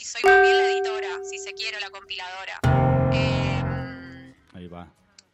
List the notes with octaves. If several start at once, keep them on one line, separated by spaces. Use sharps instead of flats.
G4 F#5 G6
F1 D#2 C3